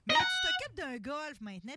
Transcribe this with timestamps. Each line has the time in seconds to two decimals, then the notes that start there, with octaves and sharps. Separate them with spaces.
0.10 D#5
0.15 A#5
0.20 F#5